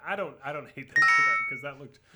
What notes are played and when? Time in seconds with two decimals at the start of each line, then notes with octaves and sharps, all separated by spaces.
0.96 A#6
1.02 E6
1.08 C#7